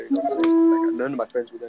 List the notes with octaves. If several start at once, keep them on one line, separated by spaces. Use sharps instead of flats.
C#4
E5
F5
G#4
E4